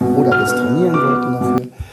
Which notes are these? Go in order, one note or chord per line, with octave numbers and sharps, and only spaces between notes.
B2
F6
B3
B3 D6
B2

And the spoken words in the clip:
oder das trainieren wollten dafür.